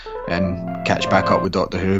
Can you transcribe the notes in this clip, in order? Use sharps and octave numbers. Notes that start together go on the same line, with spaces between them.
A4
B4
C5
D5
A2 F3 A3 C4 E5
F5
E5
C5
A2 F3 A3 C4 D5
C5